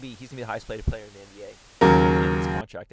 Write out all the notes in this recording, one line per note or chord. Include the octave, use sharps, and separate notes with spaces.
D#2 C#3 F#3 A#4